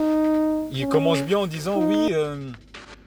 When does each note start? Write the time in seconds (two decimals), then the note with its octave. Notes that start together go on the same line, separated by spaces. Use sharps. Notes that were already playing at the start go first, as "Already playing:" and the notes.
Already playing: D#4
0.80 C#4
1.76 D#4